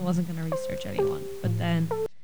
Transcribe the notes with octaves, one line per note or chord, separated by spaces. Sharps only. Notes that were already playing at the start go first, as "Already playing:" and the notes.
Already playing: D3 G3
C5
G4
A2 F3
A4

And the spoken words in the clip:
wasn't going to research anyone, but then